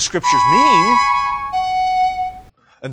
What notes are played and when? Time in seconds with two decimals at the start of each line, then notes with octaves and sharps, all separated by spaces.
0.23 G#5 B5 C#6
1.53 F#5